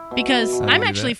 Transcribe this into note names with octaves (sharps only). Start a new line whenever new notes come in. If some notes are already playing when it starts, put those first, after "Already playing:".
Already playing: E4
B2
B2
B2